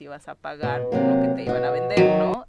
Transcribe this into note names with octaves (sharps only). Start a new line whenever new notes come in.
B2
C3 F#3 A#3
B2 F#4
D#3 F#3